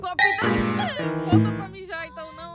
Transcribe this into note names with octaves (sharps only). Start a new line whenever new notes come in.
G5 G#5 A#6 B6
G2 A#2 G#3
D#3 E3
A2